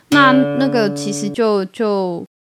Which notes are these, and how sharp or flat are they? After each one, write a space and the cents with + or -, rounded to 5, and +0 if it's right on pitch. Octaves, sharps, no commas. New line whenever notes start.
D3 -35